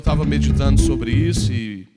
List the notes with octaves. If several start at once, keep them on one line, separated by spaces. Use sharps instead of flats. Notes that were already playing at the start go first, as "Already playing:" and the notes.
D#3
D2
F1
G#1
E4
A2
G2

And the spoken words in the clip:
estava meditando sobre isso e